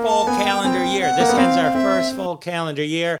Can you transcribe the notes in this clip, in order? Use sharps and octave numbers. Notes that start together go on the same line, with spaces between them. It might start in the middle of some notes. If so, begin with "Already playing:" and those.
Already playing: A#3
A5
B3 G#5
G5
C4 G5 G#5
F#5
A#3
B3
C4 F5
F5
C4 E5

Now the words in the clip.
full calendar year. This ends our first full calendar year.